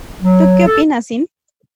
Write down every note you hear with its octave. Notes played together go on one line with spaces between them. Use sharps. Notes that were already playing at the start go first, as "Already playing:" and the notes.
F#3
A4